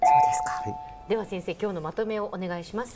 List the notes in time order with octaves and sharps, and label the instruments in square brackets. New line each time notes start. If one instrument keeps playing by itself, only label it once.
[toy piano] F#5 A5